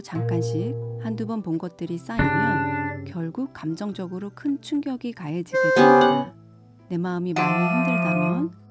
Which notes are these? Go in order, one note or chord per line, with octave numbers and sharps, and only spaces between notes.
A#2
G2 C#3 G3 D4
C5
B3 C#4 G4
F#5
F3 D4 F#4 E5 F#5 D#7